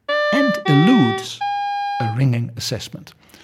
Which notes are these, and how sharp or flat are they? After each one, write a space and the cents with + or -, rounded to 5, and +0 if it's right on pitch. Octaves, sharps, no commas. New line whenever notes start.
D5 +20
G4 -35
G#5 -45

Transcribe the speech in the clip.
and eludes a ringing assessment.